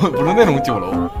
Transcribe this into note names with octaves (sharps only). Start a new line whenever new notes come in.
B4
G#5
B3
F5
D6
F2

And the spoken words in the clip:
不是那种酒楼，